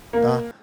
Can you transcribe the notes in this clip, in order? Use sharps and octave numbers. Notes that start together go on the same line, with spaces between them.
A#3